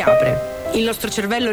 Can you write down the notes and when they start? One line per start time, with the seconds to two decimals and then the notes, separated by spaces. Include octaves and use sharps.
0.06 D5 D#5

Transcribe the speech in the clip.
apre. Il nostro cervello